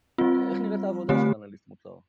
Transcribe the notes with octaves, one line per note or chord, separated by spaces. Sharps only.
G3 C4 F4
D3 A3 C4 G4